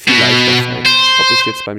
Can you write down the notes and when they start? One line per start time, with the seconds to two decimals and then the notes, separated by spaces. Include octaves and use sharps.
0.08 B2
0.85 C5